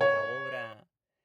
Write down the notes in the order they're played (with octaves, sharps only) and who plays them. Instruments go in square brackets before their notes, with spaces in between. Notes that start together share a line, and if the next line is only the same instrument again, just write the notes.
[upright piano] C#5